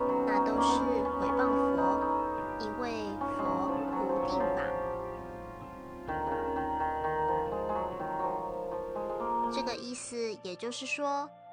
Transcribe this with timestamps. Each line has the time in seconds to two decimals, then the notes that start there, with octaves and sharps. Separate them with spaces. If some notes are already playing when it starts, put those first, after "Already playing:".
Already playing: B3 C#4 D#4
0.09 F#3
0.28 D#4
0.33 C#4
0.57 A#3
0.69 B3
1.05 C#4
1.22 B3
1.29 C#4
1.53 C#4
1.77 D#4
2.01 D#4
3.21 C#4
3.39 G#3
3.45 F#3
3.68 F3
3.88 F3 F#3
4.09 F3
4.16 F#3
4.30 F#3
4.40 F3
6.08 D#3
6.26 C#3
6.32 D#3
6.56 D#3
6.80 D#3
7.04 D#3
7.28 F3
7.52 G#3
7.69 G#3
7.75 F#3
7.99 D#3
8.19 F3 F#3
8.71 F3
8.95 G#3
9.09 G#3
9.20 A#3
9.44 A#3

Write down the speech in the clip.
那都是毁谤佛，因为佛无定法。这个意思也就是说，